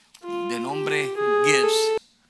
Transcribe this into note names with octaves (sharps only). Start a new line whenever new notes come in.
F4
G4
G#4
A4